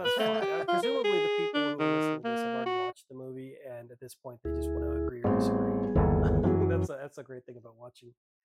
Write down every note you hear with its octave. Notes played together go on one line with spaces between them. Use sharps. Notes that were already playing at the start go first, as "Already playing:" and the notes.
B4
A3
G4
F4
A#4
G#4
D4
D#3
A#3
F#4
D2 E4 G#4
A1 G3 B3 C4 G#4
G1 D#2 E3 A4
F#2 E3 F#3